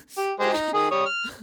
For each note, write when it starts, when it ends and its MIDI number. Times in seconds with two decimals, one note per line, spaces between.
0.18 0.32 67
0.40 0.51 56
0.40 0.51 67
0.40 0.51 72
0.53 0.71 63
0.73 0.86 51
0.73 0.86 68
0.73 0.86 87
0.91 1.04 55
0.91 1.04 73
0.91 1.04 87
1.06 1.25 89